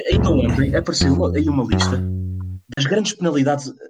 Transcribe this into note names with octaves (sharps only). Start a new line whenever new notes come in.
C2 F2 A2
F2
F#2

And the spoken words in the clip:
ainda ontem apareceu uma- aí uma lista das grandes penalidades